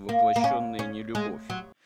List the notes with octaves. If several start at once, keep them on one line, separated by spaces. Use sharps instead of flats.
A#3
A#3
C#4
C#4
G#3
F#3